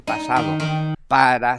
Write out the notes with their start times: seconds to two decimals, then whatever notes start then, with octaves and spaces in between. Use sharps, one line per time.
0.07 D#4
0.36 D#3
0.60 D#3